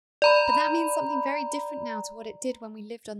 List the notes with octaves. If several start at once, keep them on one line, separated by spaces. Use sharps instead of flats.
D5 A#5 B5